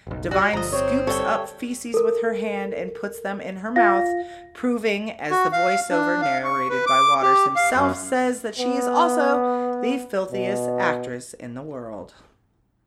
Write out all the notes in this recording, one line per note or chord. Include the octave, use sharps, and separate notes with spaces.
F#1 B1
G3 F#4
G1 F3 D#5 A#5
C4 C#5
G3 A4 C#5 F5 G5
A4 A#4
F4 F5 A#6
F#4
F5
D4
F5
C#6
B4
D6
G4
F5
F#2
B3
B2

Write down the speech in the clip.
Divine scoops up feces with her hand and puts them in her mouth, proving, as the voiceover narrated by Waters himself says, that she is also the filthiest actress in the world.